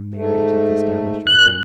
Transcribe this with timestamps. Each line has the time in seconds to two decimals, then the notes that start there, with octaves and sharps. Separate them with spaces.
0.14 G#2 A3
1.27 A#2 F#6